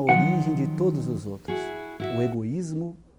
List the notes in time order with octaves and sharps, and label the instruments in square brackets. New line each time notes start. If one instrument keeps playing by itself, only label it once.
[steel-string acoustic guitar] D#3 F3 F#3 [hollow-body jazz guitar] F#5
[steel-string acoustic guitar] E4 F#4 G#4
E4 F#4 E5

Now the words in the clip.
origem de todos os outros: o egoísmo